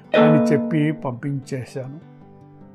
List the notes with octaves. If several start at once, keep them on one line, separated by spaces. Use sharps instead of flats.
A#3 A4 B4 D#5